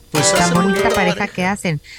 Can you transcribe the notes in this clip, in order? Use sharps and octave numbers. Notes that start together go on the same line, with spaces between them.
E3 G3 B4
A2 F4 F5
G4
G3 G#3
G#4 D#5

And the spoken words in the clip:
Pues Tan bonita, pareja, que hacen.